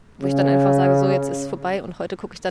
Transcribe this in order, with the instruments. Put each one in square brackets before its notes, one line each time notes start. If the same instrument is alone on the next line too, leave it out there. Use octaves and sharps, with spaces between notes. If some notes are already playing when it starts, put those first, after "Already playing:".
[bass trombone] C#3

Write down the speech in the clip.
wo ich dann einfach sage, so jetzt ist es vorbei und heute gucke ich da